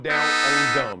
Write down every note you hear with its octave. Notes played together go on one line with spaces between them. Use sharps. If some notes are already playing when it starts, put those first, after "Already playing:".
B3 D#4 A4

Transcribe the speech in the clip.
down on dumb.